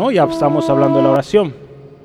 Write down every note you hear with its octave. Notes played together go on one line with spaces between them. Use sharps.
E4